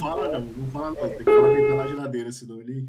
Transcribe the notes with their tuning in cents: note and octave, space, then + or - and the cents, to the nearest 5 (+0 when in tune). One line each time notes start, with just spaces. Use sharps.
G#4 +30